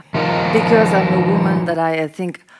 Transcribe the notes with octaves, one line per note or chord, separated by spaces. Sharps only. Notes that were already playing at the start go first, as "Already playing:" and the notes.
D#3 F3 D#4 F4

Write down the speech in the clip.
because I'm a woman that I, I think,